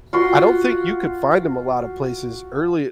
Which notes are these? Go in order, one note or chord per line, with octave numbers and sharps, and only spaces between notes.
F4 F#4 C6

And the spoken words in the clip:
I don't think you could find them a lot of places early.